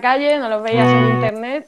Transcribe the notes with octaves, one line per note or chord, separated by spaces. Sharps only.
B2 B3 F#4